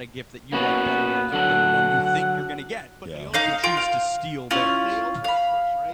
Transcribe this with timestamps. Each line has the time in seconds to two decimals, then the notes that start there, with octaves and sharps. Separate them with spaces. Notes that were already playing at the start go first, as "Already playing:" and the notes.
0.52 A#3 B3 C#4 F#4
1.32 D3 F#3 D4 F#5
3.34 D#4 F5 G6
3.64 F4 G5
3.77 F5
4.51 C#4 E4 F4
5.24 F5 B5